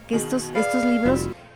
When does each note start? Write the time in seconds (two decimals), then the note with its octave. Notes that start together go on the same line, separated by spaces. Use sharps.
0.13 B2 D#3 G#4
0.55 G#4 B4 D5 F5
1.05 F1 A#2 G3 A#3 F#4